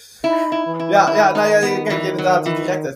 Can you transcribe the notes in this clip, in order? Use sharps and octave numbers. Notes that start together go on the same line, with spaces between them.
D#4 E4
E4
E3
E4
D#3 E4
D#4
B3
E3
F#3
E3